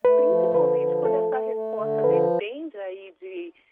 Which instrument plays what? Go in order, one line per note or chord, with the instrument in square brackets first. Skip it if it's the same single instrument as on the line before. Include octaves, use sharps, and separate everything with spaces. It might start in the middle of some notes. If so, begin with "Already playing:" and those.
[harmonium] A3 [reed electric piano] B4
[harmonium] F3
[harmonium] D3 [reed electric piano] B4
[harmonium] F3
[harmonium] A3 [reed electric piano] A4
[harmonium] A3
A3
D3
[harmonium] F3 [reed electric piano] B4